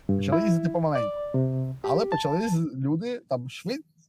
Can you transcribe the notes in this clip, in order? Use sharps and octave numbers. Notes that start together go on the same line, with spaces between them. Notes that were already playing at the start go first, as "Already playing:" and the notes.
G2
E4
D5
C3
G4
A5